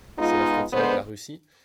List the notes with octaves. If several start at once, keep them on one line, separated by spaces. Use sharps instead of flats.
G#3 B3 D#4 F4
D3 G#3 B3 C5